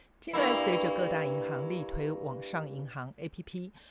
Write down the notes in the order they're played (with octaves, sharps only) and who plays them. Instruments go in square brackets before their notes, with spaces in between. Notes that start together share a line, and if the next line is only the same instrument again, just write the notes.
[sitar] G2 A#3 E4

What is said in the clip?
近来随着各大银行力推网上银行 APP，